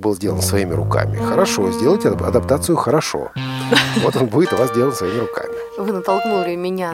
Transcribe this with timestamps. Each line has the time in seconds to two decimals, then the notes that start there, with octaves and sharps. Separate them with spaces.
0.24 F#2
0.68 G#1
1.18 A#3
1.60 A#3
2.11 F2
3.37 C3
4.45 A#4 D5 G5
6.09 F5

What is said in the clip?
был сделан своими руками. Хорошо, сделайте ад- адаптацию хорошо. Вот он будет у вас сделан своими руками. Вы натолкнули меня